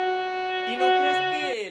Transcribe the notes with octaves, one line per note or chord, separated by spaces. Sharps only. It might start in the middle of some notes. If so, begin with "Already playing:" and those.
Already playing: F#4
F#4